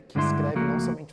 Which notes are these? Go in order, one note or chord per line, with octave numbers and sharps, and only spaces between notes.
G2 D3 G#3 D4 E4 C6
C#2 F3 A3 A#3 F#4